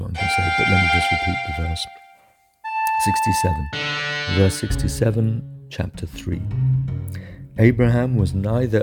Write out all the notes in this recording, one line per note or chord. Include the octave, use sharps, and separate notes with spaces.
F5 G5
A5
D3
C#3
F3
C#4
G#2
C3
E3
F#2
C#3
F#1
E3
C3
F2
G#2